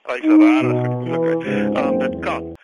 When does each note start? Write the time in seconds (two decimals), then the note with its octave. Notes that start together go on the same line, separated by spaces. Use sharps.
0.23 D#4
0.60 B2
1.06 E3
1.44 C#2 G#2 C3
1.74 F#1 G#2 C4
2.10 E2